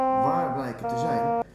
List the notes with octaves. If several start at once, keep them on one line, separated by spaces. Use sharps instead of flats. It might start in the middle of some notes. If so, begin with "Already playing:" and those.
Already playing: C4
A#3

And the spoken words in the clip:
waar blijken te zijn,